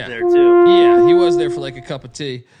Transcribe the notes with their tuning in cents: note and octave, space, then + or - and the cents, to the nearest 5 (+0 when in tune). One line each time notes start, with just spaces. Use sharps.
F4 +0